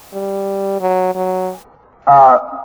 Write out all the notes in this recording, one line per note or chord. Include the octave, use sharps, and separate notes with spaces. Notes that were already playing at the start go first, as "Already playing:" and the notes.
G3
F#3
F#3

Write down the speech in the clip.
Uh,